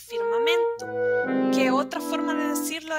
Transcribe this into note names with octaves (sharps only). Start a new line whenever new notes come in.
A#4
A2 B4 F#5
D#3 F3 G3 G#3 C4
B3 D4 E4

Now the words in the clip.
firmamento, que otra forma de decirlo